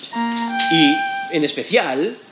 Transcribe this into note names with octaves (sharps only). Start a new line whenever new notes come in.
A#3 A#5
G5